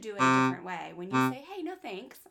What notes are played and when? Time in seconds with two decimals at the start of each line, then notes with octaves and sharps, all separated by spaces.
0.20 C3
1.13 C3